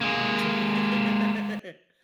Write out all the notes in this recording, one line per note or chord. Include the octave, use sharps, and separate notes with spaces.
G#3 A#3